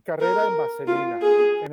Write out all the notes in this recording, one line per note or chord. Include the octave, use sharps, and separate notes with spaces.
A#4
F4
G#4